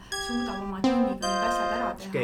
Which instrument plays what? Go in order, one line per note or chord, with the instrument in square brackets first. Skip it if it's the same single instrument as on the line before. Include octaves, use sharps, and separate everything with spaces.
[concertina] G4 [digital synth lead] G#6
[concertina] B3 [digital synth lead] C4
[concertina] F4 C5 D#5 [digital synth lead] G6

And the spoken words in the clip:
suudab oma tiimiga need asjad ära teha.